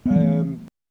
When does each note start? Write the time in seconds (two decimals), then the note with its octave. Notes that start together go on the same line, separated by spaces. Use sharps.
0.06 B3
0.11 G3
0.16 E3
0.21 A3